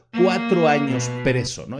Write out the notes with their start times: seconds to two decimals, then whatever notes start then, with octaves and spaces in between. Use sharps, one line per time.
0.13 A#3
0.90 B2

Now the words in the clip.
cuatro años preso, ¿no?